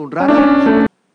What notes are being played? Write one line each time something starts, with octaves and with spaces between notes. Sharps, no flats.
C#4
D4
C#4
A3